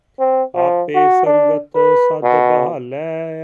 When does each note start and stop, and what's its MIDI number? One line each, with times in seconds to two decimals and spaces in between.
0.19 0.43 60
0.55 0.83 53
0.95 1.23 66
1.26 1.58 62
1.75 2.15 71
2.23 2.67 47